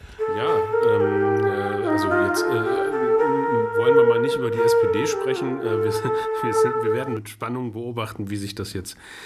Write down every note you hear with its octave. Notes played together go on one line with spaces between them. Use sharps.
A4
A4
A#4
G4
F4
D#4
F4
A4
F4
G4
A4
A#4
A#4
A4
A4
G4
F4
A4
A4